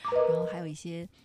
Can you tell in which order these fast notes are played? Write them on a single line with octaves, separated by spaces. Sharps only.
D6 A#5 B4 D#5 A#4